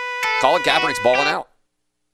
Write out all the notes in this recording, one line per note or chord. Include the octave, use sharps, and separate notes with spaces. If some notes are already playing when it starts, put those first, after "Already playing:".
Already playing: B4
A4
F#4
G4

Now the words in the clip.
Colin Kaepernick's balling out.